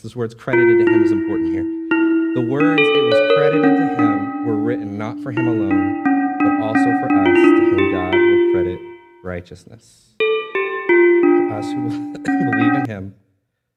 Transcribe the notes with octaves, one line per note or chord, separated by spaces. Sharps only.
F4
E4
E4
D4
A4
A4
C#5
A#4
D4
C#4
D4
E4
D4
C#4
D4
C#4
D4
F4
E4
D4
G4
F4
A4
G4
F4
D4
C#4
C#4
D4